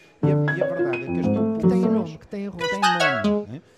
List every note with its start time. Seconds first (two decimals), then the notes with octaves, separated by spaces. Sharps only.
0.23 D3
0.48 G#6
0.61 C#5
0.79 F4
0.93 D#7
1.07 F2
1.24 G#2
1.36 A3
1.63 F#3
1.83 A3
2.61 B4 B5
2.82 G#5 A5 D#6 F#6 G6 A#6
2.99 C#5 E5 F#5 F6 G#6
3.24 G#3